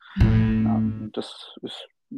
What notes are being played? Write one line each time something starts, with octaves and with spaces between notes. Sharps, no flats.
A2